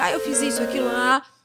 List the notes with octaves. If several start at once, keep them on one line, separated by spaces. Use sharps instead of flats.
A4 C5
A#3
A#4 C#5
A#3
C4 C5 D#5
F#4
A#4 C#5
C4